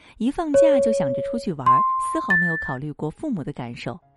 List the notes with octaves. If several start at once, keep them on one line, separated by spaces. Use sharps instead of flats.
C#5
C6
A6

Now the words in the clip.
一放假就想着出去玩，丝毫没有考虑过父母的感受。